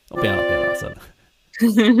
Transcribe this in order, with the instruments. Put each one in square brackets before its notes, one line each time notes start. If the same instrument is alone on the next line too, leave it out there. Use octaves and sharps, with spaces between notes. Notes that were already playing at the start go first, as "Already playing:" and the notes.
[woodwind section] C4 F4 D5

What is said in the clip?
哦，不要了，不要了，算了。